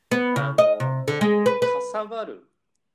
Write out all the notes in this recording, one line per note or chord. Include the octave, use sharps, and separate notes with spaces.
B3
C#3
D#5
C3
D3
G#3
B4
B4